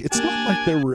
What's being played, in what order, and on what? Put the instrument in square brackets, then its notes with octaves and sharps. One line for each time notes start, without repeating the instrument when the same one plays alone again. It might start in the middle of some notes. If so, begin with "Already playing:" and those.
[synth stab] A#3 G4 [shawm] D4 [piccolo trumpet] G#5